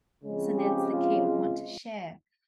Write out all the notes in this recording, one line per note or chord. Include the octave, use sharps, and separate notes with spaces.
C#3 F3 G#3 C4
G4
F4
F4